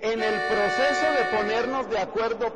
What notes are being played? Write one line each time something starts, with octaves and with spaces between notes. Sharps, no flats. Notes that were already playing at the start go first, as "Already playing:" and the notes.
F#4 D5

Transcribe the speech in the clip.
en el proceso de ponernos de acuerdo